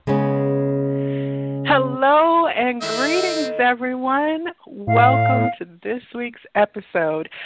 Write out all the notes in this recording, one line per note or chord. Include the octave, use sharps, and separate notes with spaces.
C#3 G#3 B3 C#4
D#3 C4 E4 A4 E5
A2 F5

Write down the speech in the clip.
Hello and greetings, everyone. Welcome to this week's episode